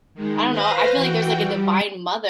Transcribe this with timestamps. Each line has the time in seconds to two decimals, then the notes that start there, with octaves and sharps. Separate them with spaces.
0.14 D#3 G#3
0.49 B4 C5 F5 A#6
0.95 E3 F#4 G5
1.38 G3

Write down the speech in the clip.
I don't know. I feel like there's like a divine mother.